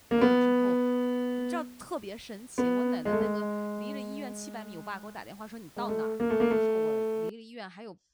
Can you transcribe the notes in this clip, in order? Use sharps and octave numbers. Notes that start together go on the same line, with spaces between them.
A#3
B3
B3
G#3
A3
G#3
G#3
A3
A#3
A3
A#3
A3